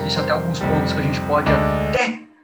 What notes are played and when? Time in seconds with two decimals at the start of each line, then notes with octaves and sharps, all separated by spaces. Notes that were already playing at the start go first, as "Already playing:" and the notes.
Already playing: F2 C3 G3 A#4
0.16 C5
0.61 F2 C3 G3
1.46 D2 D3 G#3 D4 D5